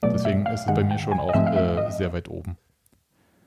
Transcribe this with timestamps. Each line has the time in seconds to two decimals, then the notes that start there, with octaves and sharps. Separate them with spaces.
0.03 B2 F#3 A3 D5
0.25 E5
0.46 F5
0.68 G2 D#3 G#3 F#5
0.91 G5
1.12 G#5
1.29 D#5
1.33 G#2 F3 A3 C4 E5
1.47 F5
1.56 E5
1.77 D#5